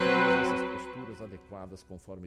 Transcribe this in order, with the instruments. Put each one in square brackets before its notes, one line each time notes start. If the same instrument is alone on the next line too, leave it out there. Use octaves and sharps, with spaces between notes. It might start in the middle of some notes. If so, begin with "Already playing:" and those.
Already playing: [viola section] F#3 C4 B4